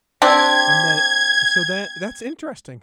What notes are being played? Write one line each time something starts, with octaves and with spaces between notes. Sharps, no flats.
C4 D4 G4 G#6